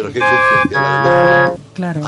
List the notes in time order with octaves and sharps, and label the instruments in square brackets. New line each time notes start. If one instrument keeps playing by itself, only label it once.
[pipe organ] C5 G#5 D6
C#3 G#6
[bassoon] F3